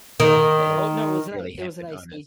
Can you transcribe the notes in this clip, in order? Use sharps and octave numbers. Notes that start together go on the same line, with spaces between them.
D#3